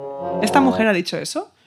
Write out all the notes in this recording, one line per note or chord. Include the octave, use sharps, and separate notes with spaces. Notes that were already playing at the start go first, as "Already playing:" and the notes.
Already playing: C#3
F#2 F3
F3
F#2 F#3